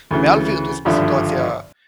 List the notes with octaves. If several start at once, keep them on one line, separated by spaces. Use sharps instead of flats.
D2 C#3 E3
G#1 G2 D3 F3 E5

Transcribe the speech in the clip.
מעל וירטוס בסיטואציה